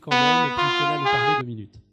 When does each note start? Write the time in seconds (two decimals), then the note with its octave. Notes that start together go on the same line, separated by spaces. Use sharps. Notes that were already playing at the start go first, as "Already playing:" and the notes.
0.11 B3
0.58 F4
1.05 G#4